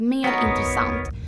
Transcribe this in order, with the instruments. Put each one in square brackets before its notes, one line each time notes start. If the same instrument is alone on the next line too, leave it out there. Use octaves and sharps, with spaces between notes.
[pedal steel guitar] B3 A#4 [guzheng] D#4 F#4 [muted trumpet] C#5